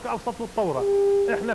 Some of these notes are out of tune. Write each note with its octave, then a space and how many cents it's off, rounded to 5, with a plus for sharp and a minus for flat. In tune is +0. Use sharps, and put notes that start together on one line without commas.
G4 +35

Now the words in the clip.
الأوسط متطورة. إحنا